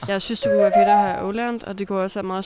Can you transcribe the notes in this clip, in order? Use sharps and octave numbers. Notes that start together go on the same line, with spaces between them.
C#5
D#5
F5
G#5